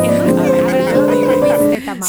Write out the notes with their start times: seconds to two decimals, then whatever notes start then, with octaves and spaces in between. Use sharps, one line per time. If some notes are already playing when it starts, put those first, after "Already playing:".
Already playing: G#2 F3 C4 B4 C5 D#5
0.08 D5
0.25 D3 F3 G#3 C4 C5
0.47 C5
0.70 C5
0.92 D3 G#3 D4 C5
1.08 B4
1.25 C5
1.42 D5
1.58 D3 G#3 D4